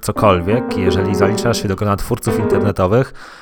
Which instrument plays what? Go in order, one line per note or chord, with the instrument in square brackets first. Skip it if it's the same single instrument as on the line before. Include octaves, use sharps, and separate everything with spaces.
[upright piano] C4 D4
A#3 C4
A3 B3
G3 A3
F#3 G#3
F#3 G#3
G3 A3
A3 B3
G#3 A#3
G3 A3